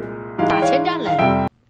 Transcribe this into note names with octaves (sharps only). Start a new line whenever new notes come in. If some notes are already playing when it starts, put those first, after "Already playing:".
Already playing: C2 A#2 G#3
G#2 E3 G#3 F5
G5
C#5 F5
F5
F2 C3 G3 E5 G5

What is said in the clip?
打前站来了。